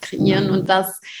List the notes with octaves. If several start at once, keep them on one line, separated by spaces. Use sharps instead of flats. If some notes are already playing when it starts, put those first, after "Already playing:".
C#2 C3 D#3 G3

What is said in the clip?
kreieren. Und das